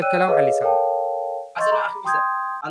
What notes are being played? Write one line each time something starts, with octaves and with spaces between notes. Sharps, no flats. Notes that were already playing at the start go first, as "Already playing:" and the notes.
C#5 D5 G5 E6 F#6 D#7
G#4 A4 B4 C#5 D#5 F5
A4 A#4 C#5 F5 G5 A5
D#5 C6 C#6 E6 G6 A6
A#5 B5 D6
G5 C6 D#6 G6 G#6